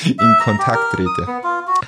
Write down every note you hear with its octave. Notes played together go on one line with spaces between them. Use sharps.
E5
A#5
G4
A#4
D#6
B3
F4
F#4